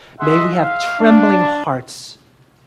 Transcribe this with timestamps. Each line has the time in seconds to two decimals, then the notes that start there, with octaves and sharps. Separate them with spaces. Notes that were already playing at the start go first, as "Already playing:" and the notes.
0.20 G#4 D#5 E5 F#5 G#5 C6
0.54 F5
1.00 D4